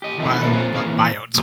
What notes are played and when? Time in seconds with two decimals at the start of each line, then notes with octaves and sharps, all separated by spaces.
0.02 G4 D#5
0.18 D#3 F3 A3 A#3 C4 E4
0.39 A#3 C#4 F#4 A4 B4
0.52 A#3 C4 F4 G#4 C5 C#5
0.73 D#2 A#3 G#4 F5
0.86 E3